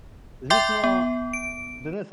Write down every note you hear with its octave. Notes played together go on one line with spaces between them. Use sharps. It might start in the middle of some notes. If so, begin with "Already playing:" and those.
E5 G5 C6 D6 G6 C7
B3
D7